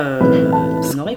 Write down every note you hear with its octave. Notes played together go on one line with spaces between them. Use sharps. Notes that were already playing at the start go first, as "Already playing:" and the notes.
B1 A2 E3 A3 C4 B4
A5